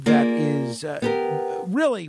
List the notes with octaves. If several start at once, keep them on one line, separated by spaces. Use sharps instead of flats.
A#3 F4 G#4 D5
B3 G4 A#4